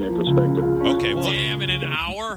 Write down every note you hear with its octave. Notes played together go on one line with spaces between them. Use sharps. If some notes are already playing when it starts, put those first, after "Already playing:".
Already playing: A#3
F3
C#2
C#3
F4
C#4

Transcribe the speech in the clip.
in perspective, Okay. Well, Damn, in an hour?